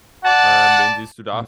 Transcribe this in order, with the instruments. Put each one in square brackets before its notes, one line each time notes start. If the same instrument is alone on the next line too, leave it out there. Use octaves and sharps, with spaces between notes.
[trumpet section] D5 A5 [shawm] F#5